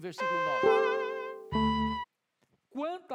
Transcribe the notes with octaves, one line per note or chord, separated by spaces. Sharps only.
C5
G4 A4
D2 A3 B5